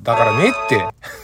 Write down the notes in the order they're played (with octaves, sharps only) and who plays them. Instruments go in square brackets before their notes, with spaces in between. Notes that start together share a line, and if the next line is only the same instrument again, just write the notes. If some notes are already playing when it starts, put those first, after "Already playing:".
[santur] A3 C#5 [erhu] D#6